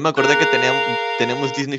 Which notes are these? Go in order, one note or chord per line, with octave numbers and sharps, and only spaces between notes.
G#4 A#4 F5 F#6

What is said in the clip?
me acordé que teníamos, tenemos Disney